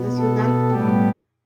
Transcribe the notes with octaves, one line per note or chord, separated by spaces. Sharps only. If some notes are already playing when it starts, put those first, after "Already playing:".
Already playing: B2 B3
A4
A2 G3 B3 G4